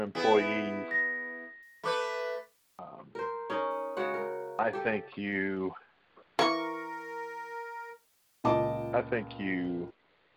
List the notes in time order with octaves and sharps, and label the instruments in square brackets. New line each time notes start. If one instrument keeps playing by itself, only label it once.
[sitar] B3 E4 G#4 [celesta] D5
[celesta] A#6
[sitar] A3 B4 [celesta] B5 D6 G6
[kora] A#4 C5
C#4 D#4 G#4 A#4
C#3 G#3 F#4 F#5
A#4
G4 A4
[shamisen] E3 [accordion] A#4 [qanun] C#6
[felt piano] C#2 A#2 D#5 A5 D6